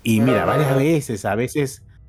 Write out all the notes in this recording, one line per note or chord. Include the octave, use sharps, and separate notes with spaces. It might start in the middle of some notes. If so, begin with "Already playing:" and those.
C#3
C3 D#3
C3 D#3
C#3
C3 D#3